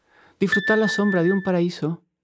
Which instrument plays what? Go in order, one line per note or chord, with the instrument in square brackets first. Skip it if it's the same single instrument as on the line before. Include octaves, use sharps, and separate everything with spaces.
[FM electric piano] A6